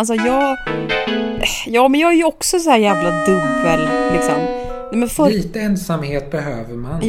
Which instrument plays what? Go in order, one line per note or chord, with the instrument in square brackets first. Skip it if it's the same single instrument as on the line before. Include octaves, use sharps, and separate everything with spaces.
[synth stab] E4 F#5 G#5
F#5
D#3 A3 B3 E4
A4 C5 D#5 F#5 G5 A5
A3 B3 G#4 F#6 G#6
[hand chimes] D4 G#5 [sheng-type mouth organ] D#5
[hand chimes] B3 C#4 A#5
[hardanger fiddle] B3 [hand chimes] C#4 D4
[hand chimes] C5 E6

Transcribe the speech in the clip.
Alltså jag... Ja, men jag är ju också så här jävla dubbel liksom. Nej, för, Lite ensamhet behöver man.